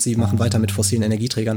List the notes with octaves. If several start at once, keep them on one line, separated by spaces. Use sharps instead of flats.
G2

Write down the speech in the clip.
sie machen weiter mit fossilen Energieträgern.